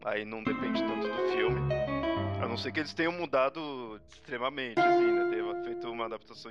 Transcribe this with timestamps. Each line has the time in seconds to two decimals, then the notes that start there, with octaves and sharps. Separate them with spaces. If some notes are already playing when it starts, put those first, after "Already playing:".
0.47 C4
0.62 A3
0.75 E4
0.89 G#4
1.05 C5
1.18 F#4
1.31 F#4
1.48 C#2
1.71 D#5
1.88 C#4
2.03 E4
2.17 G2
4.77 F4 F5